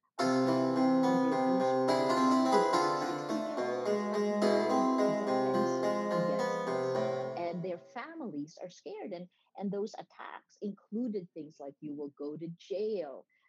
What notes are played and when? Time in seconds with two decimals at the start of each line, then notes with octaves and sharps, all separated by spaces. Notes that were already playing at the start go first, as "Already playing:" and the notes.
0.19 C3 F4 A4
0.47 E3
0.76 C3
1.03 B3
1.32 C3
1.60 C3
1.88 D3 E4 G#4
2.09 D4 F4
2.16 C4
2.31 E4
2.45 C4
2.52 G#4 B4
2.73 D3 F4 A4
3.01 D3
3.29 A3
3.57 B2
3.86 G#3
4.14 G#3
4.42 B2 E4 G#4
4.70 C4
4.98 G#3
5.27 C3
5.54 F3
5.83 G#3
6.11 F3
6.39 B3
6.67 C3
6.95 A2